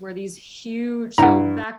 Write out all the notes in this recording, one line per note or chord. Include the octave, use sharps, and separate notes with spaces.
G2 E4 F#5 A#5